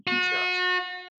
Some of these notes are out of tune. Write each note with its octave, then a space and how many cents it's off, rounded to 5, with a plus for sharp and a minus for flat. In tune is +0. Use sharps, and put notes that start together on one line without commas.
F#4 -35